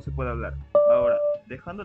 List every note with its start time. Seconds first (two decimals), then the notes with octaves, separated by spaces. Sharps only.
0.07 C#2
0.75 D5